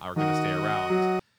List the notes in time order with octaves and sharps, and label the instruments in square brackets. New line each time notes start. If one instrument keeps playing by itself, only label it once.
[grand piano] D#3 [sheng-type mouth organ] F#4 D#5 F#5
[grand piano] F#3